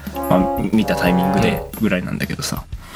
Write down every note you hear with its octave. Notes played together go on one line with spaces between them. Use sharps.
F3 C#4
G2 C#3